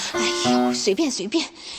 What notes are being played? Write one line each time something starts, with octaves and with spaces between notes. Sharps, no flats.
D4 F4
B2 B3